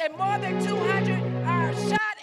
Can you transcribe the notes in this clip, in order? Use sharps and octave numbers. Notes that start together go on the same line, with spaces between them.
B2 F#3 G#4
A4
B2 F#3
G#4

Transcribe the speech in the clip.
and more than 200 are shot